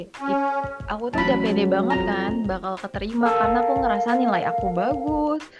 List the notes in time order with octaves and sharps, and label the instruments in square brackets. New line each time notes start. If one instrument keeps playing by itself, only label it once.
[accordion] C#4
[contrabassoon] A1 [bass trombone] F#3 [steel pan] A5 B5
[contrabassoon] C#2
[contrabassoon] F2 [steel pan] A#5
[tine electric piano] A4 A#4 [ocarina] F5